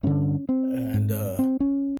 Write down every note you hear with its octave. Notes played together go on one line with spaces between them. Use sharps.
G2 D3 C#4
C4
G#2
C4
C#4